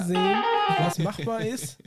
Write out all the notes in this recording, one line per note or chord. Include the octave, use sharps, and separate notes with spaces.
G#4
G4
G#4
A#4
G#4
G4
F4